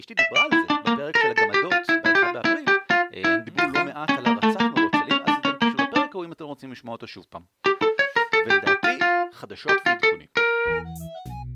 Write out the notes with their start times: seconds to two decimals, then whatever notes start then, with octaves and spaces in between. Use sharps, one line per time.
0.19 E5
0.36 D5
0.53 E4
0.70 D4
0.87 A#3
1.15 A#4
1.21 A4
1.38 A4
1.54 G4
1.72 F4
1.89 E4
2.06 E4
2.15 G4
2.22 F4
2.45 E4
2.68 G4
2.91 F4
3.24 E4
3.58 F4
3.75 F4
4.09 C#4
4.26 A#3
4.43 A3
4.60 A#3
4.77 E4
4.94 D4
5.11 C#4
5.28 D4
5.45 C#4
5.62 A#3
5.79 C#4
5.96 D4
7.66 G4
7.82 A4
7.99 C#5
8.16 A#4
8.33 A4
8.50 G4
8.67 G4
8.84 F4
9.01 F4
9.69 G4
9.86 F4
10.03 A4
10.37 A#4